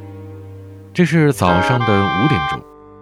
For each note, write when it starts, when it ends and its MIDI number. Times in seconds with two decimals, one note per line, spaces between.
1.47 1.76 61
1.47 1.76 63
1.47 1.76 68
1.47 1.76 91
1.80 2.54 79
1.80 2.54 84
1.80 2.54 86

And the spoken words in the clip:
这是早上的五点钟，